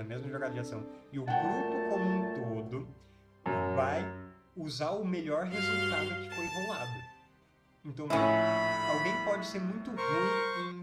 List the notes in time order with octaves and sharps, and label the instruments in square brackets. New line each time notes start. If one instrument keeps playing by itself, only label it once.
[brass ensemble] C4 D4 A4
[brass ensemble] F#2 A#2 A3 [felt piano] F#5 G5 [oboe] A5
[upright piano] F#2
[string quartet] G2 F#4 F5 C6 F6
A5
[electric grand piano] A#1 A2 [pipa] C#4 E4 [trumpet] B5
[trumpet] A#4 [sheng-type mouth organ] C5 C#6